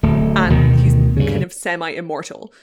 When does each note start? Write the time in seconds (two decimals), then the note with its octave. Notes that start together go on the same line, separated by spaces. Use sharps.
0.03 D1 D2 A3
0.50 D2 B2 D#3
1.17 G2 C#3